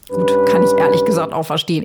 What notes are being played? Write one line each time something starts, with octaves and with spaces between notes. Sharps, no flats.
G2 C#4 B4